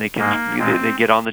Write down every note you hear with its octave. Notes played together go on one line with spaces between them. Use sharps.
G#2 G#3 A#3
A#2 G#3 C4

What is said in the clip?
they can they get on the